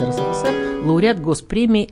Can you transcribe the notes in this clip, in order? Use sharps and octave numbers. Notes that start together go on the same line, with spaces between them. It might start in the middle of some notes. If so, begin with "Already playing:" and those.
Already playing: D#3 B3
G3
C#4 G#4